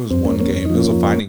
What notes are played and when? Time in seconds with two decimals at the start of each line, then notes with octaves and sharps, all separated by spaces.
0.11 F2 C4
0.25 A#3 C#4
0.31 F2
0.40 A#3 C#4
0.50 F2
0.55 C#4
0.65 F3 D#4
0.75 A#3 C#4
0.89 F2